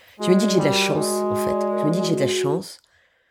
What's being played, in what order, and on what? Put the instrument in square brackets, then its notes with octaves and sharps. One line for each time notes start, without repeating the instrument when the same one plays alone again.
[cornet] G#3 [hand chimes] F#4
[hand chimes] D5
[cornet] G3
[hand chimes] A#4
[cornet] G#3 [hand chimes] F#4
[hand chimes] F#4
D5
A#4
F#4
F#4